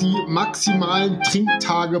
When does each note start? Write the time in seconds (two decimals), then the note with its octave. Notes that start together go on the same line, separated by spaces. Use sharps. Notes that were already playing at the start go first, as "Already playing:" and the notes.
Already playing: D#2 D#3 F#3 A3 C#4
0.13 A#5
0.40 A5
0.66 D#2 D#3 F#3 A3 C#4 G5
0.93 G5
1.19 G5
1.46 G#2 E3 G#3 C4 G#5